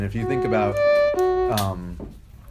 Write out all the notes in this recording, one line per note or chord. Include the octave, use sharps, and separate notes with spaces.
F#4
D5
F#4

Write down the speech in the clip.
If you think about um,